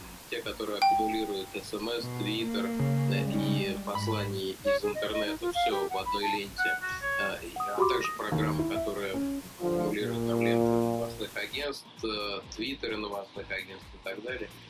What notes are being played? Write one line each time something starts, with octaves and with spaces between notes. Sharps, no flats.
G5
B2
A#3
C#3
G3 G#3
G#2 B5
C#5
G#4
D#5
D#5
D#4
F4
F5
G4
F#5
B5
A5
F#5
F#4
C#5
F#5 D#6
F#4 G4 B5 C6 D6
D#6 A#6
D#2
E4
E5
C#4
G2 D3 F3
A#2